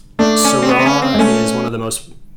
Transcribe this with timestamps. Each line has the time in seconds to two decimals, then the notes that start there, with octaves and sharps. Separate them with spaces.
0.19 A3 D4
0.44 C#4
0.62 C4
0.69 B3
0.79 C4
0.85 C#4
1.02 C4
1.14 G#3
1.18 A3 C#4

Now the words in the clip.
Syrah is one of the most